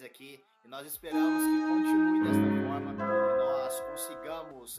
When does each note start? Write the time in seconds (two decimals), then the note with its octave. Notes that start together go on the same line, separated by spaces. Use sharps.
1.11 D#4 G#5
2.20 G#2 C#3 F#3
2.98 B3 E4 C5